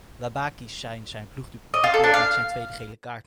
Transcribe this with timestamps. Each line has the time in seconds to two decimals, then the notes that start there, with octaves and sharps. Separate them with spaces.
1.74 D#5
1.84 F4
1.94 A4
2.04 D4
2.14 F5